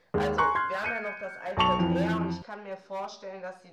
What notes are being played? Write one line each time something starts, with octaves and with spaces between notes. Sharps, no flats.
D#2 G#3
G#5 A#5 C6 C#6 F#6
C6 F6 G#6
G6 C#7 D#7
B1 A4 A5 C#6 F7
F2 E3